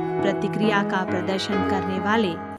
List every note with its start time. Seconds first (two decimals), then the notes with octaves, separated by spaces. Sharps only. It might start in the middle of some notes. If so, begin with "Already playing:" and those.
Already playing: E3 F#4
0.19 E3
0.63 G#3
1.08 G#2
1.52 F#2 G#4
1.97 G#3